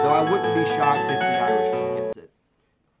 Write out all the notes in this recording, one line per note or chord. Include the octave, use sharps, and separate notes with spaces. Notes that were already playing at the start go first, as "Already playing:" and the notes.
Already playing: A2 F#4 A4
F#5
B3
G#5
A2 G#5
G#5
B3 G#5
A5
F#3 A5
G#5
F#3 F#5
G#5
A3
B2